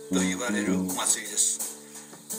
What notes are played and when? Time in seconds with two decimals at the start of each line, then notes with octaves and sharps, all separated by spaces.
0.11 F#2
0.49 G#2
0.66 F#2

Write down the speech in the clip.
と言われるお祭りです。